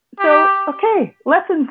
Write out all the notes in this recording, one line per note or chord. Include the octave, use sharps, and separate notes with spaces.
G4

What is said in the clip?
so, okay, lessons